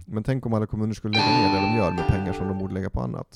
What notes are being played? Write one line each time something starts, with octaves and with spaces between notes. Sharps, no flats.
B2 D3 G3 G5 A5
F2 D3 G4